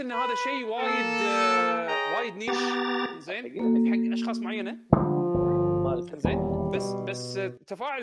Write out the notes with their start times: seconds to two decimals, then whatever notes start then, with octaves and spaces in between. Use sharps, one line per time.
0.12 B4
0.78 A#3 A4
1.87 G#4 C#5 D#5 G5 A#5
2.47 B3 G4 A#5 A6
3.59 A#3 F#4 A4
4.92 D3 F3 G3 G#3
5.34 G1
6.24 D#1 E2 G3
6.75 B2